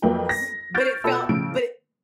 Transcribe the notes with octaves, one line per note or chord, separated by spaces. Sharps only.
F2 F#3 A#3 F4 B4 G5
A#6
C#6 F6 G6 A6 D7
B2 F4 A4 B5 E6
A2 C#3 F3 D7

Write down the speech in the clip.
for us. Yeah. but it felt but it,